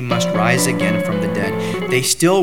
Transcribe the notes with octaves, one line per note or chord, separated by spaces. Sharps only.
F3 D5
F3 C#5
D4 B4
F3 C#5
F3
B4
A2
A4
F3
F#3 F#4
G#4
F#4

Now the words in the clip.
must rise again from the dead. They still